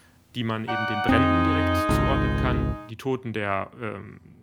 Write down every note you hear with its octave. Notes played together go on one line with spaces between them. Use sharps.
D#4 D5 F#5
F2 G#3 C4 D#4
G#1 C#2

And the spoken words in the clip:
die man eben den Bränden direkt zuordnen kann. Die Toten der, ähm,